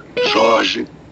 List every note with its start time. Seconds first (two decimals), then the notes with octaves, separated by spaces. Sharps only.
0.18 B4
0.27 G#4
0.36 C#5